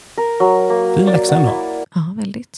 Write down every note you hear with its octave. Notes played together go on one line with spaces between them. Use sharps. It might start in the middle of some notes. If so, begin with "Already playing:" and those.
A#4
F#3
A#3
D5
F#5
E4